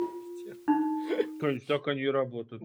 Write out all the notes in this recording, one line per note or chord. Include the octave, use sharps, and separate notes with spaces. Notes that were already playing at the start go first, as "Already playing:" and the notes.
Already playing: F4
D#4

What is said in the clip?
летела. Конечно, так они и работают.